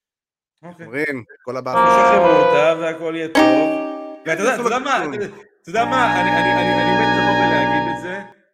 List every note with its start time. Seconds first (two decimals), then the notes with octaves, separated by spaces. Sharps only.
1.74 F#2 F3 A#3 C5
2.24 B4
3.35 C#4 D#4 G4
5.77 B1 D4 G#5 A#5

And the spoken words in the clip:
אוקיי. אומרים, כל הבאסה. ישחררו אותה והכל יהיה טוב. ואתה יודע, אתה יודע מה, אתה יודע מה, אני- מת לבוא ולהגיד את זה,